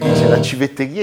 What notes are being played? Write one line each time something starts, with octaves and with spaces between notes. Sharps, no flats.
E2 G2 A#2 D#3